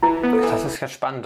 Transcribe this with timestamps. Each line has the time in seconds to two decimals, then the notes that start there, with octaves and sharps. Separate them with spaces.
0.03 E3 E4
0.23 B3
0.33 A4
0.43 E3